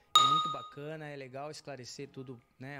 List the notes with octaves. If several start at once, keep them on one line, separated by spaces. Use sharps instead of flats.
D#6